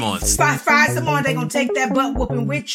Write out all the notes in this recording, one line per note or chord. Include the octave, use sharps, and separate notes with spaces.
G#1
C#3
A#3
B2
D3
D#3
B3
G#4
C#4
A1
C#3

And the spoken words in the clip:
Samoans. Five, five Samoans. They're gonna take that butt whooping with